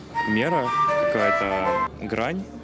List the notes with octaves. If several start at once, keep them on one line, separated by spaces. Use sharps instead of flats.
A#5
D6
D5
E5
A5
C5